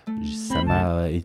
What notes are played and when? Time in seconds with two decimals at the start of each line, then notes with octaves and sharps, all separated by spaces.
0.07 A3
0.50 C4 B5
0.67 C2 D3 A5